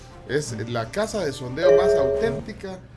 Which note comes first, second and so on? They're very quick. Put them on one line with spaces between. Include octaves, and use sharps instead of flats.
C#5 G#4 E5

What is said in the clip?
Es la casa de sondeo más auténtica,